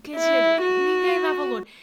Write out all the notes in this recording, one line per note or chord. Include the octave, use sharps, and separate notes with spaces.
E4
F#4